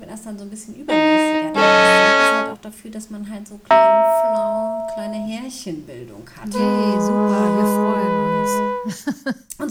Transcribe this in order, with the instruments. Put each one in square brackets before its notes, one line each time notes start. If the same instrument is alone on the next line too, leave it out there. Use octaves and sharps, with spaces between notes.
[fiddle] D#4
[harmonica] C#4 [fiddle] A4 D#5
[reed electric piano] E5 A#5
[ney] G#3 [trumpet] B4